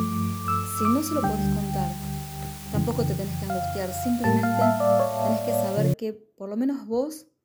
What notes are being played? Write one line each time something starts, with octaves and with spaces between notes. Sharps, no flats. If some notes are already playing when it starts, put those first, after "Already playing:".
Already playing: G2 F3 A3 D6
E6
D6
D2 D3 G3 G5
F2 C#3 E3
F5
A2 G3 A#3 A5
F5
E5
D5
C#5
C#3 F3